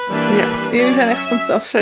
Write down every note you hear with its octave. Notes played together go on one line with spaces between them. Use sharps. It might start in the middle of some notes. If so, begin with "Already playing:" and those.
Already playing: B4
E3 G3 A#3 D4
F#3 C#4 D5
E5